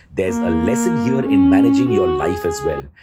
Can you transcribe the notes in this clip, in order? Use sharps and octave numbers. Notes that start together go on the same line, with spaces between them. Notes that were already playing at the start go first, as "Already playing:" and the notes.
A#3
C#4
F#4
G#4